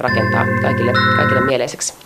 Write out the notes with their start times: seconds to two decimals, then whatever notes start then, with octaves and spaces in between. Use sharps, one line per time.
0.08 G2 A#2 C5 A6
0.95 E6 F#6 A#6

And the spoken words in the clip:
rakentaa kaikille, kaikille mieleiseksi.